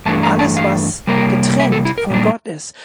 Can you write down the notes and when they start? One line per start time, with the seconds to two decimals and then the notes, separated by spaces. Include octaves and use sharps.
0.06 G2 E3 A3 D4 A5
0.23 A#5
0.39 A5
0.57 F5
1.07 C3 G3 A#3 A#4
1.60 E5
1.72 A4
1.85 E4
1.98 A#4
2.10 A#2 G3 A#3 D4